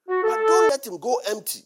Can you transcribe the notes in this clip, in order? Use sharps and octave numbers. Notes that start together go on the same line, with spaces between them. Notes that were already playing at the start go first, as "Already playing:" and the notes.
F#4
A4